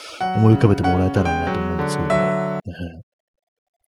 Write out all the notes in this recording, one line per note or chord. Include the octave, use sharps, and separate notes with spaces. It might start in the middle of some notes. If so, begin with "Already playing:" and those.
F#3 F#5
C#3
C#4 F#5
G#3
G5
F#3
D3
F#3 E5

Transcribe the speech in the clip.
思い浮かべてもらえたらなと思うんですけども、ね、